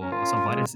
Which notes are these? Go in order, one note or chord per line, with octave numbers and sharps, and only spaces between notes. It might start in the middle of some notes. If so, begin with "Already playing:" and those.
Already playing: C#4 A#4
F4
G#3